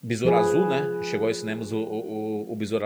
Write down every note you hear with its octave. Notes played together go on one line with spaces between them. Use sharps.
F3 G#4 B4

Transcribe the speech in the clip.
Besouro Azul, né? Chegou aos cinemas o, o, o Besouro